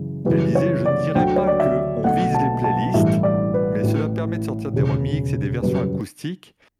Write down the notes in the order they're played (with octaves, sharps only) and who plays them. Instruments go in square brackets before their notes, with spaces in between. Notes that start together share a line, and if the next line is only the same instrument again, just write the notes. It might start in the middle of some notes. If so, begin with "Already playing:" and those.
Already playing: [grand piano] F#2 C#3 E3
F#2 C#3 E3 G3 B4
C#5
D5
D2 D3 F#3 G5
C#5
D5
E5
B1 B2 A3 F#5
A5
A5
A1 G2 E3 A3 E5
D5
B4
A1 A2 E3
E1 D2 C#3
F#2 C#3 G3 B4